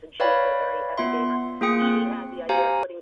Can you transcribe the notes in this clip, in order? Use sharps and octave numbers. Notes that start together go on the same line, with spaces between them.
B4 C#5 D5 F5 G5 B5
B3 F4 E5 C6
A#3 F4 G#4 G5 D#6 C#7
C4
G4 C5 F5 G#5 A#5